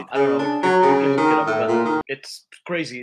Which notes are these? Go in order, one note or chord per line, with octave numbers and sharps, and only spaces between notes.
C#3
D4
F#3
C#3
D#3
A2
A#2
D#3